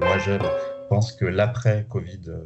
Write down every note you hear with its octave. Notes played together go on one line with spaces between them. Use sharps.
C5 A5
C4 C#5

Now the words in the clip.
moi jeune, pensent que l'après-Covid